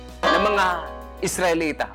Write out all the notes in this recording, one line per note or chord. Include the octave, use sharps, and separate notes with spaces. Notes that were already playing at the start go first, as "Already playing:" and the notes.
G#3 C#4 F#4 G4